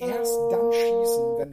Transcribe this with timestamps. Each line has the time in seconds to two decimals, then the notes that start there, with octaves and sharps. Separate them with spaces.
0.01 B3
0.12 A#3